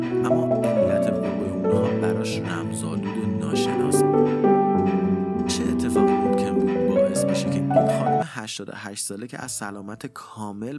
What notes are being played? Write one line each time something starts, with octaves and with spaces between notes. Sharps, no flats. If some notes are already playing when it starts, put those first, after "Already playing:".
Already playing: B2 E4
F#4
B2
E5
A3 E5
D5
F#2 C#5
D5
A3
F#2
A4
A2 B4
A2 A4
E3
A2
G3
A2
B3 G4
F#4
D3
G4
B3 A4
G3 G4
F#2
F#2
E2
E2
G3 G4
E2 B4
B3 G4
B4
G3
C#5
C#3 D5
C#3
F#5
A3 E5
A3 F#5